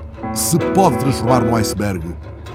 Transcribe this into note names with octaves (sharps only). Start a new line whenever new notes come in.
A2
F#3 B3 E4 B4
A2
F#3 B3 E4 B4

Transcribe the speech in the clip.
se pode transformar num iceberg